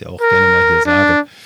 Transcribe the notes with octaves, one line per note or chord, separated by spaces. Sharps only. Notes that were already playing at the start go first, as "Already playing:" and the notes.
A#4
D4